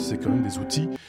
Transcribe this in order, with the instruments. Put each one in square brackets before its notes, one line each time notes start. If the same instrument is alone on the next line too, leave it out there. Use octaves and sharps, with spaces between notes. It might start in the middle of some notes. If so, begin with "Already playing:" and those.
Already playing: [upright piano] E2 C3 G3 B3
[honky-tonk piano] C4
[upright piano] C3 G3